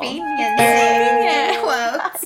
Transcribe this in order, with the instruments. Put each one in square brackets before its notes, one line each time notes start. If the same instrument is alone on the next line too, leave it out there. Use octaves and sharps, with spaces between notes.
[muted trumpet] G#5
[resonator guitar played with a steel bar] A#3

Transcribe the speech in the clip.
inconveniencing inconvenient. quotes.